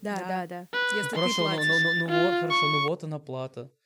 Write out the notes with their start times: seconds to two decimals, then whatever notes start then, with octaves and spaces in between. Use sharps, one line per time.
0.73 B4
1.15 C6
1.60 A6
2.08 F4
2.50 C#6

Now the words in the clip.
да, Да. да, да. Если ну, хорошо, ты ну, ну, ну, ну вот, хорошо, ну вот она плата.